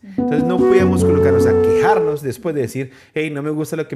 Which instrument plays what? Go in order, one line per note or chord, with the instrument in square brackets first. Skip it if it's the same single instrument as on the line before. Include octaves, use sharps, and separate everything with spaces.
[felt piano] B3
B3
[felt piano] B3 [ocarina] F#4
[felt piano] F#2
[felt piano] F#2 [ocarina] A4
[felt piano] F#2
B3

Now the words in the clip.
Entonces no podíamos colocarnos a quejarnos después de decir, hey, no me gusta lo que